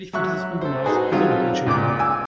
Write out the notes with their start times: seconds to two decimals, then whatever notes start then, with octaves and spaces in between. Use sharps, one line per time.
0.13 F#3 E5 C#6 F#6
0.61 A4 C5
0.84 D#4 F#4 G#4 B4 C5
1.12 D#3 F#3 G3 C4 F4 A4
1.67 C#2 A#2 D5 D6
1.99 G#5 E6